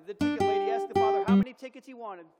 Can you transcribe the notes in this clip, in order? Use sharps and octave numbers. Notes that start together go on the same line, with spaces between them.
D4
G4
G4
G3